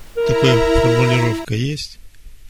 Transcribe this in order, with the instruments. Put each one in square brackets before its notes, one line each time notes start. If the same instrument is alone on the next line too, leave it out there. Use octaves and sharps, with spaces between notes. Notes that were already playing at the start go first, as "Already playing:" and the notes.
[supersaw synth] E4 A#5 [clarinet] A#4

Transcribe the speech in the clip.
такая формулировка есть.